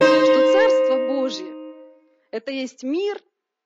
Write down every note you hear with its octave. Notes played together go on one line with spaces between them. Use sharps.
D#4 C5